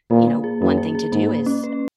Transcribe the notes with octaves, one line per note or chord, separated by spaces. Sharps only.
A#2 A#3
A#3
G#4
F#2 A#3
G#4
G#4
G#2 A#3
A#3
C#4
B4